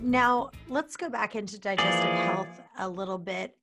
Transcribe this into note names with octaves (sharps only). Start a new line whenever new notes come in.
E3 F3 A#3 G#4 D5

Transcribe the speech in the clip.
Now, let's go back into digestive health a little bit.